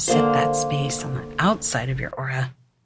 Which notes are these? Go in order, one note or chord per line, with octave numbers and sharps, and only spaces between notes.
D3 A#3 C5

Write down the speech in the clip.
set that space on the outside of your aura